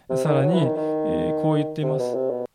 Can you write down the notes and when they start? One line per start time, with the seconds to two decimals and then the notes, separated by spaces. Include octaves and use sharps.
0.10 C3
0.25 D#3
0.41 F#3
0.53 E3
0.65 D#3
0.77 D#3
1.82 C3
1.99 B2
2.15 C3
2.30 B2